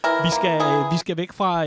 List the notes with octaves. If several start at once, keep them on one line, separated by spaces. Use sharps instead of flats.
E3 A#4
A#3
E3 G#4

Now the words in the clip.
Vi skal, øh, vi skal væk fra...